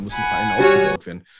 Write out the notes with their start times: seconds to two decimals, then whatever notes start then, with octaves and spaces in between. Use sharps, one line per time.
0.12 F#5 G#5 B5
0.59 G3 F#4 C#5